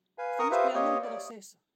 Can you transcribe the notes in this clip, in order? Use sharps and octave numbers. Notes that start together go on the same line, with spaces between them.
B4 F5 G#5
A#4 A#5 C#6 D#6
F4 G4 B4 C5 E5 F5
A#3 G4 C#5 D#5
D5